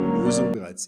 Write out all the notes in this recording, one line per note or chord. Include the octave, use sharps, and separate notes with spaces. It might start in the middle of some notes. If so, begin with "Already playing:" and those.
Already playing: D3 F#3 A#3 C#4
D5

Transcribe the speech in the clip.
Lösung bereits